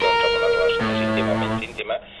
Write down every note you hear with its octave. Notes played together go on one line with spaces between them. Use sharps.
A#4
A2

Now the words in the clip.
doncs, amb una relació més íntima o menys íntima,